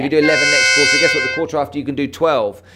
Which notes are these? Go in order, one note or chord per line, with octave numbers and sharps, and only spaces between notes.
C5 F#5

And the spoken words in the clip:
If you do 11 next quarter, guess what? The quarter after you can do 12.